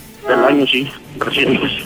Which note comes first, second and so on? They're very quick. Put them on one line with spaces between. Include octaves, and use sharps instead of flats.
G#4 E5 F#4 C#4 E4